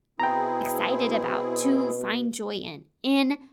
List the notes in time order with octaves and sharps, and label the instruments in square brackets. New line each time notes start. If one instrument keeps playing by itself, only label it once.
[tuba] B2 [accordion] C4 E4 G#4 [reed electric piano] G5 A#5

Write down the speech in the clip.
excited about, to find joy in, in